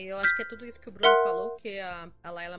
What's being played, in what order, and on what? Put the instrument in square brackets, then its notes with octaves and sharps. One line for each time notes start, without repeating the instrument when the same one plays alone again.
[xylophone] F6 G6 B6
A#4 E5 F#5 C6 F#6